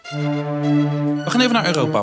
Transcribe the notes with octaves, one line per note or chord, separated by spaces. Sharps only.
D3
F#6
D#3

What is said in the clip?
We gaan even naar Europa.